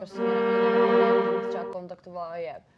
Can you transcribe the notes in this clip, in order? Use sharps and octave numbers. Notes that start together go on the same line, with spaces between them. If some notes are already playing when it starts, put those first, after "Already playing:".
G3 A#3